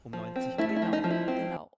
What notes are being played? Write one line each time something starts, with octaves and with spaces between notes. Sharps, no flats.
F3
C4
A3 E4
E4
F3
D#4
F3
E4
C4